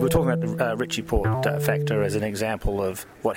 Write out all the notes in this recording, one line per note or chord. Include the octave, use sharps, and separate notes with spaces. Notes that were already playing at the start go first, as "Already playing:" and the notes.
Already playing: E3
A2
C3
D3